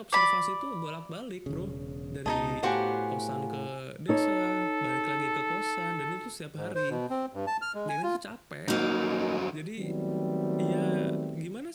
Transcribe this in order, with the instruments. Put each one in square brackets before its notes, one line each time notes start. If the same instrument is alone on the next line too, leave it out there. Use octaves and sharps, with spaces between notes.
[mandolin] D5 B5
[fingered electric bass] E1 C#3
[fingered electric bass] C#2 B2 [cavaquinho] D#4 E4 D#5 [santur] A5 A#5
[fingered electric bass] A2 [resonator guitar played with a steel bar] B3 G4 [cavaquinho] F#4 C5 F#5 [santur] F5 G#5
[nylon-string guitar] D#4 C#5 [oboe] A4
[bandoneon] G#2
C5
B2
C4
G2
A5
F6
G#3
G#5
F4
[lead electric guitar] F2 F#3 [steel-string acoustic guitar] A#3 D#4
[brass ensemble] D#3 F#3 G3 A3 B3 C4